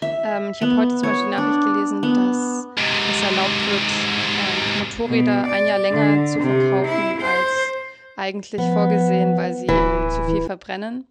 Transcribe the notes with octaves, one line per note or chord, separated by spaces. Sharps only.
E5
B3
C#5
D4
B3
G#2 C3
B2
D5
D3
C3
E4
C5
F3 B3
D1 E3